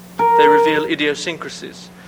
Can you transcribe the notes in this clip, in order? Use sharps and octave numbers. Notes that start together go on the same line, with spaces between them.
A#4